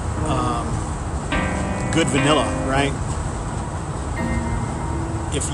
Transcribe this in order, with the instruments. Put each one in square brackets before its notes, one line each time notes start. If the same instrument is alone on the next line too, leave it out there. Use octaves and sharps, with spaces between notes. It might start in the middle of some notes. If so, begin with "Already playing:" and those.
[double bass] A#1 D#3
[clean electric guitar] F3 G3 B3 C4 D4 D#4
C4 D#4 F4 G4 C#5
[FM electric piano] A#2 F3 E4 A#5 C7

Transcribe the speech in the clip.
um, good vanilla, right? If